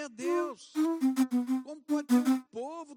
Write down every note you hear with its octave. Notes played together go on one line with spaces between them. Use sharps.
F4
D#4
E4
C4
C4
B3
C4
D4
B3
C4